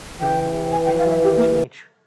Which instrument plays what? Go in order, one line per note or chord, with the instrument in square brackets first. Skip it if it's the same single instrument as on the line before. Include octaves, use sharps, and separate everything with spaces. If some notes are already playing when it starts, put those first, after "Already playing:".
[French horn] E3 [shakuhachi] G5
[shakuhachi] G#5
G5
F5
E5
G4
A#3